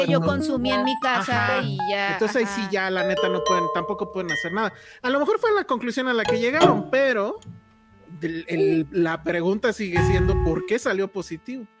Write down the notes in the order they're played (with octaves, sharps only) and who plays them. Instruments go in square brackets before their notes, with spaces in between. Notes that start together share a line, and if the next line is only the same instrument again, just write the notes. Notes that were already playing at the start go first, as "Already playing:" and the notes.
[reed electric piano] E3
F#2
D#4
D2
C6
A5
D#6
E6
G#2
C5
C#3
G#5
[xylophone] D5 G#5
A4 A#4 C6
D#5 C6
A#6 B6 G7
[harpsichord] B4 G#5
D3 D4 D#4 F4 F#4
[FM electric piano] A1 D2 G#5 [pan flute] F#4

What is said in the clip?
que yo consumí en mi casa Ajá. y ya? Entonces ahí sí ya la neta no pueden, tampoco pueden hacer nada. A lo mejor fue la conclusión a la que llegaron, pero el- el- la pregunta sigue siendo ¿por qué salió positivo?